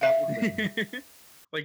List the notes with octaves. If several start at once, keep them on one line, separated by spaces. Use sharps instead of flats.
E5 F5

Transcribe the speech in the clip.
that would have been like